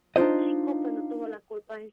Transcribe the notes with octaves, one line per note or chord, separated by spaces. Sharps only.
D4 D#4 F4 C5 D#5